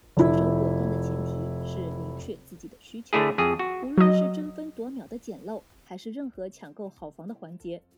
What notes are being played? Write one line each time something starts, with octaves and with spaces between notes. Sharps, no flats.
F1 E4
D3 A3 E4 G#4
F2 G#4
F#4
F#3 D#5